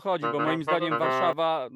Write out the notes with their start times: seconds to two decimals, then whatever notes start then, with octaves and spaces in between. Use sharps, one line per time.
0.23 A#2
0.38 A#2
0.46 C3
0.68 D#3
0.80 F3
0.91 A#2
1.02 C3